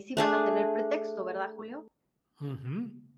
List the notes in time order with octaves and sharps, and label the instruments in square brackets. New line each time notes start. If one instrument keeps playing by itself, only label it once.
[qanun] A3 D4 G#4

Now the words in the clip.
sí van a tener pretexto, ¿verdad, Julio?